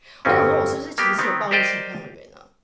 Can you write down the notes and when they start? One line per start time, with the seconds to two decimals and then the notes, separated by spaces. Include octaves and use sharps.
0.25 G1 F2 C4 C#4
0.98 A#3 B3 G4
1.19 D#3 B3 C4
1.51 G4 A#4 C5 D5 D#5 G5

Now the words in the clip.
我想说我是不是其实是有暴力倾向的人啊？